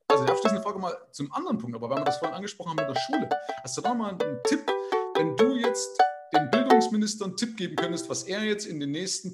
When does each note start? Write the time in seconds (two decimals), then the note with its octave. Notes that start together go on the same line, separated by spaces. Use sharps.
0.10 A4 C#5
0.27 G4 B4
0.45 C#5 E5
1.97 E5
2.06 D5 F#5
2.24 E5 G5
2.78 C#5 E5
2.96 E5 G5
3.13 E5 G5
3.31 D5 F#5
3.49 E5 G5
3.84 D5 F#5
4.20 B4 D5
4.45 A4 C#5
4.68 G4 B4
4.92 F#4 A4
5.15 G4 B4
5.39 A4 C#5
5.64 G4 B4
5.99 D5 F#5
6.34 D5 F#5
6.53 C#5 E5
6.70 F#4 A4
7.78 E4 G4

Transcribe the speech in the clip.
Also die abschließende Frage mal zum anderen Punkt, aber weil wir das vorhin angesprochen haben mit der Schule. Hast du da mal einen Tipp, wenn du jetzt dem Bildungsminister einen Tipp geben könntest, was er jetzt in den nächsten